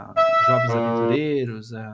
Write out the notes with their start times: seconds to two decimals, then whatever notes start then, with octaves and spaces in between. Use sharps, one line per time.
0.16 E5
0.67 A#2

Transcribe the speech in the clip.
Jovens Aventureiros,